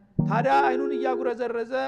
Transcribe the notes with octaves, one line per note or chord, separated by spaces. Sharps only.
D#3 F#3 A#3
F4 G#4